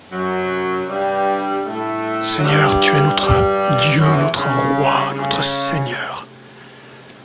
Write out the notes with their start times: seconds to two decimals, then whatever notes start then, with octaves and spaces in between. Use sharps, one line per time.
0.12 F#2 F#3
0.89 G2 G3
1.66 A2 A3
2.37 F#3
2.44 G2 G3
3.21 G2 G3
3.99 F#2 F#3
4.11 E2 E3
4.37 C#3
5.14 C#3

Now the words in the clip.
Seigneur, tu es notre Dieu, notre roi, notre Seigneur.